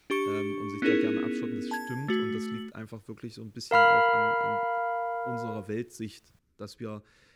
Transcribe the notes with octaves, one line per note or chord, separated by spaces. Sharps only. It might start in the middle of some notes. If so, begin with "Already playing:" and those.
D4 G4 C#6 C#7
B3 C#4 D#4 E4 G#4 A#4
A5 G#6
A3 F#4 F#7
A#4 F5 B5 F6